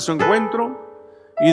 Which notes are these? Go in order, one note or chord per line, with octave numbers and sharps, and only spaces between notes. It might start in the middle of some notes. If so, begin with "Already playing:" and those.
G#4 A4 B4